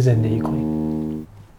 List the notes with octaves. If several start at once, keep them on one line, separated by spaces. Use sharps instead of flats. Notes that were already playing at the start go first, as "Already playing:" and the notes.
D#2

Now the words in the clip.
زندگی کنید.